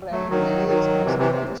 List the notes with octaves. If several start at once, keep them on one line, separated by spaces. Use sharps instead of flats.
F#3 A3
D#3 F#3
D#3 F#3
C3 E3
C3 E3
C3